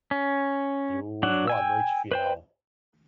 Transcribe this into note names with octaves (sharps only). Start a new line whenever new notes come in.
C#4
F#3 D4 F#5
G5 G#5 E6
B4 C5 G5